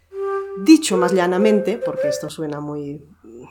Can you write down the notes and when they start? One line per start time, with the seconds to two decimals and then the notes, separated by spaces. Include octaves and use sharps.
0.12 G4
0.91 A4
0.97 B4
1.39 C5
1.81 C5
1.96 C5
2.03 D5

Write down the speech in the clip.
Dicho más llanamente, porque esto suena muy